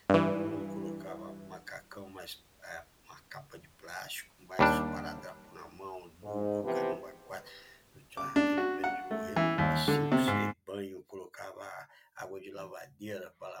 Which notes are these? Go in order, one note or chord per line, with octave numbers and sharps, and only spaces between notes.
G2 E3
D#2 G3 D4
G#2
C3 E3 F3 B3 G4 B4
D6
D4
F#4
F#5
A3
E3
D#2
D3
C3
G#2